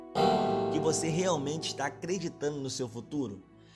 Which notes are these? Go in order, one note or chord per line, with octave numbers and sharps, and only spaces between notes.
B1 B2 G3 A3 A#3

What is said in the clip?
que você realmente está acreditando no seu futuro?